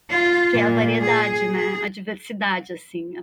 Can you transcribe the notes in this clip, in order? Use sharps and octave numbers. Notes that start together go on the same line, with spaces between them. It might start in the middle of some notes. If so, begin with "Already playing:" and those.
F4
A#2
G#4
G#4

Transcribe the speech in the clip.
que é a variedade, né? A diversidade, assim.